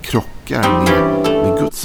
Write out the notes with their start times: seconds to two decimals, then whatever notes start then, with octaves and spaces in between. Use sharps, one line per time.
0.15 A#5
0.63 G3 C4 D#4
0.86 G2 E3 C#4 G4 D5
1.24 A3 A4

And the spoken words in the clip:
krockar med, med Guds